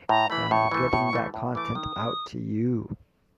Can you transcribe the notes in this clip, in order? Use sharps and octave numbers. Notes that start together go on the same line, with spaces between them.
A2 A#5
E3 A3 B5
A2 C#6
E3 A3
A2
E3 A3
A2
E3 A3 D6
D#3 D#6
G#3 C#4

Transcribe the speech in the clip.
and getting that content out to you.